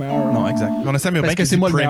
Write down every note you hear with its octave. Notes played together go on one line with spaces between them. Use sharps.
A3 A#3 D4 E5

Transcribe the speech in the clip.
meilleur. Non, exact. On Urbain Parce que qui c'est moi le Premi.